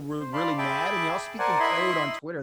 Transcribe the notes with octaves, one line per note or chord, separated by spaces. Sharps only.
C5
D5 F5 A5 B5 C6
G#4 E5 G5 A5 B5 D6
A#4 C5 D5 F#5 G#5 A5
E4 D#5 E5 B5 C6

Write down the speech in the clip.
were really mad and they all speak in code on Twitter.